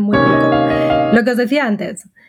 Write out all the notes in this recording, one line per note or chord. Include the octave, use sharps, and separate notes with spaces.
C3 D#3 A#3 C#4 C#5
D#5
F5
D#5
F5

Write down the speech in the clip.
muy poco. Lo que os decía antes,